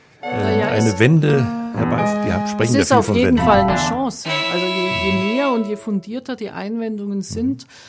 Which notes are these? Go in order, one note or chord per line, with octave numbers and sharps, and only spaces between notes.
B3 A4 C#5 D5 F#5
A#3
E2 G2
G#3 D#5 G#5 D7
F4 B4
G2 B2 A3 G#4 A4 F5 B5
D#1 A#4 F5 G5
E2 D3 D4 F#4 G#5 E6
E4 C#5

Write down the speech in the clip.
äh, naja, eine Wende herbei. Wir sprechen es ist auf jeden Wenden. Fall eine Chance. Also je, je mhm. mehr und je fundierter die Einwendungen sind, mhm.